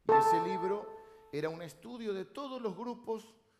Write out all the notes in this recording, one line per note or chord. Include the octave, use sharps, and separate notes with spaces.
A4 A5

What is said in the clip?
Y ese libro era un estudio de todos los grupos